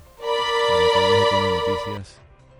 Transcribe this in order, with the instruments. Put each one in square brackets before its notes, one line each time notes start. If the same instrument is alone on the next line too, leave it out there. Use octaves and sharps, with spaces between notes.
[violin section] A#4 D5 B5